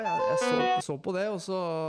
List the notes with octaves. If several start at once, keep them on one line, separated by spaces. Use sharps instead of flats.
A5
C5
B3
F#4